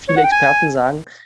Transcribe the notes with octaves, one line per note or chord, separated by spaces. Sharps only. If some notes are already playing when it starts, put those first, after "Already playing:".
C#5
F#5
G5
G#5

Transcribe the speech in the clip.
viele Experten sagen,